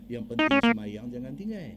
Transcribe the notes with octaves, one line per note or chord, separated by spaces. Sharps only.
D#4
C#4
A#3